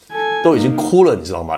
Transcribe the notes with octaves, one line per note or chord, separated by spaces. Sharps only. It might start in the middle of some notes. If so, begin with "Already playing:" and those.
A4 G#5
A#3 D#4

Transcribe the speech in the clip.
都已经哭了，你知道吗？